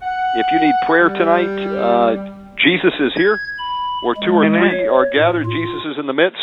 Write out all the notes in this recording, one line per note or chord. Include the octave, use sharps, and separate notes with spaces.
F#5
G3
G#6
B5
G#3
C#5
A2
F4